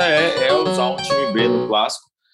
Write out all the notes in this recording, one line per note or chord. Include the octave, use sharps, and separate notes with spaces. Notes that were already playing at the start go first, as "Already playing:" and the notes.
G5
D4
B4
F#4
F#3
G5
C#5
B1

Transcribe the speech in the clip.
é, é, usar um time B no clássico.